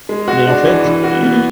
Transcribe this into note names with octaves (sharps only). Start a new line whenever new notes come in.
G#3
F#4
D4
E3
E3
F#4
B3